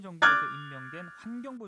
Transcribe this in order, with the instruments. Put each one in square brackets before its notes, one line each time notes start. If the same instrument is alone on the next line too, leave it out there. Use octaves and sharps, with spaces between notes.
[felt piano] D6 F6 F#6 G#6 A6